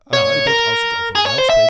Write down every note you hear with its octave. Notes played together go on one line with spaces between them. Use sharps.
C#5
A#4
G#4
C#5
C5
E5